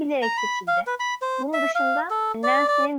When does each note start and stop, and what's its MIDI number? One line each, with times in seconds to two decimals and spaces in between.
0.22 0.37 82
0.37 0.59 83
0.68 0.80 77
0.87 0.95 71
1.00 1.14 83
1.22 1.42 72
1.53 1.71 76
1.75 2.00 77
2.10 2.32 69
2.44 2.68 74
2.68 2.85 74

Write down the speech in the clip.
bilerek seçildi. Bunun dışında Nancy'nin